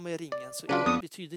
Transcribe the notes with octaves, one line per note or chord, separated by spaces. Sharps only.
D5
C#3 F#3 D4 F4 B4
F2 B3 D#6